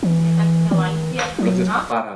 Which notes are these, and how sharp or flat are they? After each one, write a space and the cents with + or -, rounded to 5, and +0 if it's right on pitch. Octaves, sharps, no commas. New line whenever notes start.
E3 +5
D#3 +45
F#3 -10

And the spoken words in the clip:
¿qué tal si me voy al infierno? Los ¿no? para.